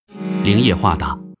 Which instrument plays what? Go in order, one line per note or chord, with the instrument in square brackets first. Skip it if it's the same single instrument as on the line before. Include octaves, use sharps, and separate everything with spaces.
[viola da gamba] D#3 F#3 G#3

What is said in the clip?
灵叶话大，